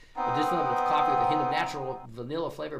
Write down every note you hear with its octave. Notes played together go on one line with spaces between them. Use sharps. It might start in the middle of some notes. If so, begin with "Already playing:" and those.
B3 C4 D#4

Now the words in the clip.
but a little bit of coffee with a hint of natural vanilla flavor.